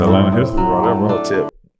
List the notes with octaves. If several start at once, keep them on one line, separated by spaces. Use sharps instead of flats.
A2 C4
A2
F#3
A3
A3 D4
D3